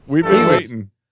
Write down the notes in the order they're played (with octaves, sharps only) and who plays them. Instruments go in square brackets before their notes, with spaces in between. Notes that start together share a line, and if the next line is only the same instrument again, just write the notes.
[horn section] G2 E3 A3 A4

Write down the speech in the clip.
We, have been he waiting.